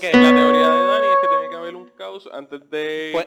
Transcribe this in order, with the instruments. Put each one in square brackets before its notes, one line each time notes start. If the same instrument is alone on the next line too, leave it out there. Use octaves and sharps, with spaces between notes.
[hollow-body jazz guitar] B3 [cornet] C#5